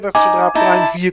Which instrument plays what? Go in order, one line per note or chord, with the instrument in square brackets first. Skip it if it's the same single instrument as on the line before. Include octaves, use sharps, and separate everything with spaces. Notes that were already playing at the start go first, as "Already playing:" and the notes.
[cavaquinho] D#4 [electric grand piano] G#5 [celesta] D6
[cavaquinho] D#4 [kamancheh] E4 A5